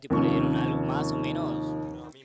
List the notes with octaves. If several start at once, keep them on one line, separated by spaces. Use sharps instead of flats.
D#2 C3 F3 C#4 C#6